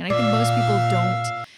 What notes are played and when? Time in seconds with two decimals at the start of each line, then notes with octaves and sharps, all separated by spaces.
0.10 A#2 D5 E5 F5 D6